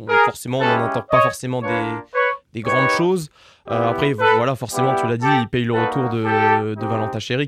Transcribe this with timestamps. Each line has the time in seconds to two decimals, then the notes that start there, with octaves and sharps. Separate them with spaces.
0.09 G#4 A#4
0.60 G#3 C#4 E4 G4 A4 B4
1.11 C#5 D#5
1.63 A#3 D4 F4 B4 C#5
2.14 B4 C#5
2.65 A#3 D#4 G4 B4 C#5
3.68 B3 E4 G4
4.20 A4 B4
4.71 G3 B3 E4 G4
5.22 G4 A4
5.74 G3 A#3 D#4 F#4 A4 B4
6.25 G4 A4
6.77 G#3 C4 D#4 G4